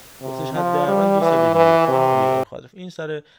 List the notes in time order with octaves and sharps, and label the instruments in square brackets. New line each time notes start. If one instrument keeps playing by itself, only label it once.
[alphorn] C3
F3
G3
E3
E3
C3